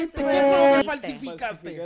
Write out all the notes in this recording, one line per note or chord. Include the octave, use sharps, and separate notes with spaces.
C#4